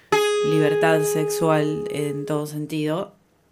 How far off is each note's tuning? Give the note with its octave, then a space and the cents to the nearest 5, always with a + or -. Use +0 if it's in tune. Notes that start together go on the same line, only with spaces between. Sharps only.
G#4 +0